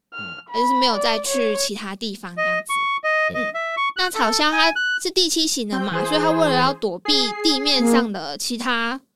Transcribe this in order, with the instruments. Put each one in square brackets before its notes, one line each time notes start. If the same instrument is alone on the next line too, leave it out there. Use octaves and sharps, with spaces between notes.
[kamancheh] F6
B5
D5
C#5
[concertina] D#5
C#6
D#5
D#5
E5
C#6
F#6
A4
G#5
F#6
[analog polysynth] C4 G6
E3 G#4 C5
G#4 C7
[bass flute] A#3